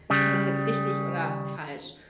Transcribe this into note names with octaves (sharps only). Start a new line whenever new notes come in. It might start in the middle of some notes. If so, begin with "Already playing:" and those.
C#3 G3